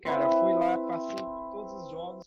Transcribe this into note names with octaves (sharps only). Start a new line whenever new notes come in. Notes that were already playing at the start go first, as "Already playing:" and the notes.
C4 E4 B4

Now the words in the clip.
cara, fui lá, passei todos os jogos